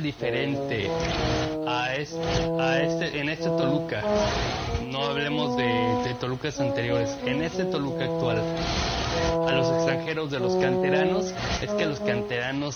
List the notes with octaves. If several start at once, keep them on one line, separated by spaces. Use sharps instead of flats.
A#2
C#3
E3
D#3
E3
E3
G#3
A#3
A#3
B3
C#4
C#4
B3
F#3
E3
E3
F#3
G#3
G#3